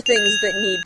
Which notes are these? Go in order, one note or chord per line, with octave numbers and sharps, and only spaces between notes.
F7
G#6
F7